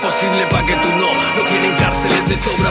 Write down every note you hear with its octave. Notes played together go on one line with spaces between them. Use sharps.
G#3 A#3 D4 A#4 B4 E5
E3 F#3 C4 D4 D#4
E2 G2 A#2 C#4
C#3 A#3 C#4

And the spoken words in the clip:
posible para que tú no. No tienen cárceles de sobra